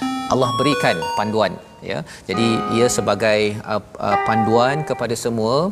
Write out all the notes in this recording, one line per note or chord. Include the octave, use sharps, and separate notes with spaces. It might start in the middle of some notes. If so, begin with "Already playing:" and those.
C4
C#6
B4
A#5
G#3 B3 C4 F#5 D#6
G4 A#5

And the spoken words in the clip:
Allah berikan panduan ya jadi ia sebagai uh, uh, panduan kepada semua